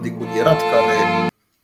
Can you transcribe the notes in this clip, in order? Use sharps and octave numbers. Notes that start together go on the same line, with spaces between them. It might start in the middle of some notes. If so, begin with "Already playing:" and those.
Already playing: A#2 F3 A3
F4 A4
G2 F3 A#3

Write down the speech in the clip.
de curierat care